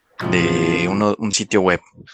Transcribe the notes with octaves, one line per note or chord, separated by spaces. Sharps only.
F2 A2 C3 F3